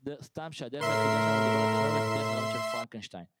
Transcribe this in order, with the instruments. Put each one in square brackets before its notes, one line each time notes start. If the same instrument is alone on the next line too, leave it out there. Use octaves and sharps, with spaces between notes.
[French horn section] A2 [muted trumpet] A#4 [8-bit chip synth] E5 C6